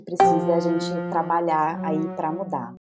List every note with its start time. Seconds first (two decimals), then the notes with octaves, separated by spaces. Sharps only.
0.20 F3 G4
1.72 F#3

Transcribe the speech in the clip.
precisa a gente trabalhar aí para mudar